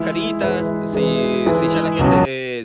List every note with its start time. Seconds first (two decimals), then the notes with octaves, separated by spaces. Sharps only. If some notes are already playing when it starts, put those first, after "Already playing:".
Already playing: E3 G#3 E4 G#4 B4
0.42 E3 G#3 E4 G#4 B4
0.93 E3 G#3 E4 G#4 B4
1.46 E3 G#3 E4 G#4 B4
1.99 C#2 B2 F#3 C#4